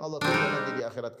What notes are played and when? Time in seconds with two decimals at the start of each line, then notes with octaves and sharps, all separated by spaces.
0.21 D4
0.24 C4
0.28 G#3
0.31 D#4
0.34 G3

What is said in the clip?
Allah tunda nanti di akhirat